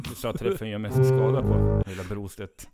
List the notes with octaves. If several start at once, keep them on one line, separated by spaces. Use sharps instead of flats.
C3
G#1